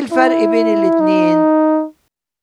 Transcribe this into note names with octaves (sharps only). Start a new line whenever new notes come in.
E4
D#4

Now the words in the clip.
الفرق بين الاتنين؟